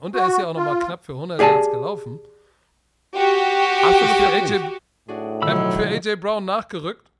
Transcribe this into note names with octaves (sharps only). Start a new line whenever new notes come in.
F#4
F4
G4 G#4 D5 G#5 A5
F#4 G4
A2 D4 F#4 G#4
B2 D3 D#3 F3 F#3 B5 E6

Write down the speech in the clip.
Und er ist ja auch noch mal knapp für 100 Yards gelaufen. Absolut für AJ, äh, für AJ Brown nachgerückt.